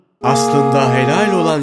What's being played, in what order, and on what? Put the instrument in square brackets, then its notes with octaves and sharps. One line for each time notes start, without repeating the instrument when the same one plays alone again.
[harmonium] A#3 G#4